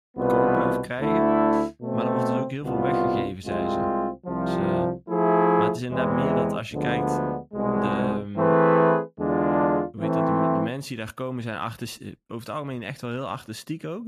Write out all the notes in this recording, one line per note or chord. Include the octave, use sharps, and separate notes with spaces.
C2 B2 B3 F4 B4
D2 D3 A3 E4
B2 A3 C4
C2 B2 B3 F4
C2 C3 G#3 C4 F4
C2 C3 F3
F3 A3 E4 G#4
E2 C3 E3 G#3
D2 D3 F3 G#3 B3
C2 B2 G#3
E3 A3 C4 G#4 B4
E2 D3 G#3 D4 F4
E3 A3 C4